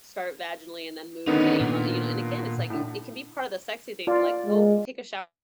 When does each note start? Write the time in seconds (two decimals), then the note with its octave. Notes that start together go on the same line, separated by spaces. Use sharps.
1.27 D3 D#3 B3 C#4 D#4
1.61 A#2
2.70 A2 D3
4.07 F4 D5
4.47 G#3